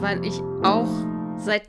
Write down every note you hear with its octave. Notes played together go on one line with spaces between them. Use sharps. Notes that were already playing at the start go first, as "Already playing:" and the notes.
Already playing: F2 C3 G3 A#3
A#2 F3 A3 D#4